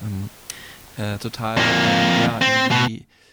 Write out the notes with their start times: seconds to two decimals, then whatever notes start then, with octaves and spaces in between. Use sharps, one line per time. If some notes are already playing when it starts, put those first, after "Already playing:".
1.57 F2 A#3
2.42 C4
2.71 B2